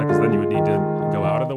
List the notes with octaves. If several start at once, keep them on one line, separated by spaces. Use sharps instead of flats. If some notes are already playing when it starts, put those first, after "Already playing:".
Already playing: D3
G#3 F4
G#3
D#3
G#3
D#3
D#3